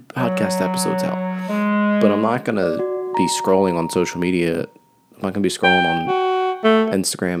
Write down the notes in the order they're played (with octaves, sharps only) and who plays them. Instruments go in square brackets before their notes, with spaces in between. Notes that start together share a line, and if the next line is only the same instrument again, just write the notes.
[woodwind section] F#3
G#3
[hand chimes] D5
F#4
A#5
[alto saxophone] G5
F#4
A3